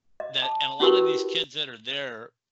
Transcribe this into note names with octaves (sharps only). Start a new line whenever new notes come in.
D#5
A5
C#4 E4 F#4 G4 A#4 B4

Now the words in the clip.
that, and a lot of these kids that are there,